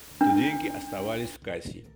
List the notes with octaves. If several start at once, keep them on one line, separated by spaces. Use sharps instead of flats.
D4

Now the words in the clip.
то деньги оставались в кассе.